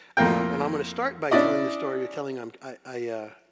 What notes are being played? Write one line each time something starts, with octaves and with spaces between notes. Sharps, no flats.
F2 A2 A#3 A#4 G5
C#4 D4 E4 D5 D#5